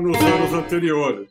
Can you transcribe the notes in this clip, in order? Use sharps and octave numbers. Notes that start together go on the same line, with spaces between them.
A#3
D#4
F#3